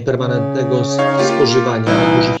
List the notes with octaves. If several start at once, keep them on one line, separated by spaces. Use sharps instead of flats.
C#3
D#4 C#5 F5
A#3 F4 G4
C2 E3 D#4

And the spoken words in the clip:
permanentnego spożywania dużych